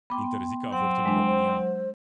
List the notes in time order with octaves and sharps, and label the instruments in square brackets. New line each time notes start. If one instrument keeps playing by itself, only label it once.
[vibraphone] B3 G5 C6 [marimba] B5 D6
[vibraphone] F#3 F#5 [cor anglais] C4
[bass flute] E3 [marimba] G#3 D4
[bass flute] C5